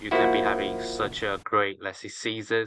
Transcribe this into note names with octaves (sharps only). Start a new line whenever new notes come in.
F3 A#3 E4 F#4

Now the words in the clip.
You can be having such a great, let's say, season.